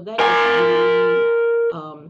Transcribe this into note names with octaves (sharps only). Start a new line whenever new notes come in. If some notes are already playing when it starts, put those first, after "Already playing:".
A#4 G#5